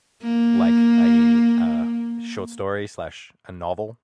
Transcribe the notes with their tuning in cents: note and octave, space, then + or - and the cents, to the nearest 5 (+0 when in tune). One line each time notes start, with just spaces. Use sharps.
A#3 +5